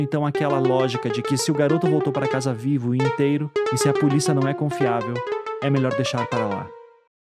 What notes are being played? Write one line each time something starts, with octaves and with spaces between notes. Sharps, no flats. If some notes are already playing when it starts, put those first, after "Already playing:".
Already playing: G#4
G4
F4
F#4
G4
A4
G#4
A4
A#4
A4
F4
F#4
G4
G#4
A4
G#4
A4
A#4
G#4
A4
G#4
G4
F#4
F#4
F4
F4
G4
F#4
C5
B4
G#4
A4
A4
G#4
C5
C#5
D5
B4
A#4
C5
B4
A#4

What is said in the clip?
então aquela lógica de que se o garoto voltou para casa vivo e inteiro e se a polícia não é confiável, é melhor deixar para lá.